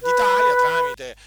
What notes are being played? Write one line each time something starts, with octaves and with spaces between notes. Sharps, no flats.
B4